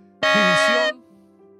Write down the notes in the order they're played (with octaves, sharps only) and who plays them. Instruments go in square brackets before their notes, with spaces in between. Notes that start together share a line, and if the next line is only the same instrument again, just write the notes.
[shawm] C#4 [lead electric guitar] D#5